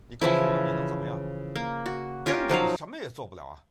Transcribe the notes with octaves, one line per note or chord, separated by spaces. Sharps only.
C#3 E3 F3 E4
A#3
F#4
C#4 F4 G4 A#4
F3 F#3 D#4 F5